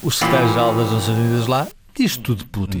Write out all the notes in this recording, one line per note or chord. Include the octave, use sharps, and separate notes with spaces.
A#2 E3 G3 A#3 C#4 F4